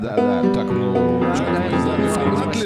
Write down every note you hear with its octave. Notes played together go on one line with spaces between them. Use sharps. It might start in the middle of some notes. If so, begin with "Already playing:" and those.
B3
G3
B2
B3
F2
F2
F2
G#3
G2